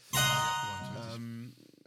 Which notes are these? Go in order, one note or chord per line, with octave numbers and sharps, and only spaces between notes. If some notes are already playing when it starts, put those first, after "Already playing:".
D#5 F#5 A#5 C6